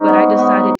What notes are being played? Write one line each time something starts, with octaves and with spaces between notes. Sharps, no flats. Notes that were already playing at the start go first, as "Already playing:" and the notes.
Already playing: G#2 C#4 D#4
B3
B3